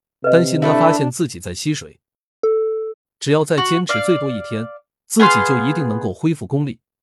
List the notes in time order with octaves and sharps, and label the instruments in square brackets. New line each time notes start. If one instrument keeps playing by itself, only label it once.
[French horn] C3 [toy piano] B4 D#5
[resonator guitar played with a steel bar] G2 A3 E4 [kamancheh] D4
[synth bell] A4
[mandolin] F#4
D5 F5
B3 G#4 F5 C6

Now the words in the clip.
担心她发现自己在吸水。只要再坚持最多一天，自己就一定能够恢复功力，